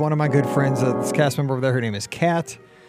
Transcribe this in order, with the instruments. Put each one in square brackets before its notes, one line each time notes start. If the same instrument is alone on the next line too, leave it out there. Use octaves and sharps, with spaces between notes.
[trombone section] B2 F#3 G#3 C#4 D4 G#4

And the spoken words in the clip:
One of my good friends, uh, this cast member over there, her name is Kat,